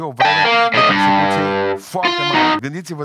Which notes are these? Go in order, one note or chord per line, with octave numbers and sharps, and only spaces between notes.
G5 A5
A#3
A2 D#5
G2
F4 C6
D#4 F#4